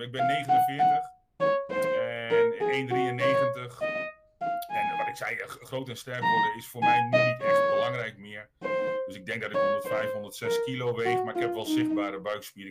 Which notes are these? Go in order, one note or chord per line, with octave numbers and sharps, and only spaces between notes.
F5
F#5
F#5
C#5
C5
A#4
G#4
F#4
C#5
D#5
F5
G#5
A#5
G#5
D#5
C#5
C5
C#5
C5
A#4
F#4
F4
D#4